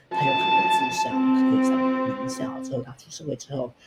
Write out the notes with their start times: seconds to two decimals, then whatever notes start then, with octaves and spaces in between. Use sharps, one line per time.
0.15 A5
1.10 C4